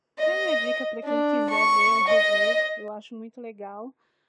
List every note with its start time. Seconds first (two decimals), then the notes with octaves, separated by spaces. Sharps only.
0.18 D#5
1.03 D4
1.49 C#6
2.07 D#5